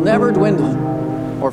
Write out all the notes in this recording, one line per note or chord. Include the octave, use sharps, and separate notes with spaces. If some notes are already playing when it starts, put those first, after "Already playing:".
Already playing: D#3 C#4
G#3
D#3
C3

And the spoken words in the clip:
never dwindle or